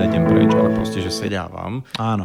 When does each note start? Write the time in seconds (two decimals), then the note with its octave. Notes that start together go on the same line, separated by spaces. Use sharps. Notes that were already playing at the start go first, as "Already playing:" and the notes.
Already playing: A2 E5
0.10 E3
0.26 A2
0.42 A3
0.49 B4
0.57 A2 C#5